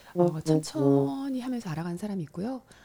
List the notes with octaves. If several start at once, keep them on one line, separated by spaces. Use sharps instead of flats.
F3
D#3
C#3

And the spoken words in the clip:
어, 천천히 하면서 알아가는 사람이 있고요.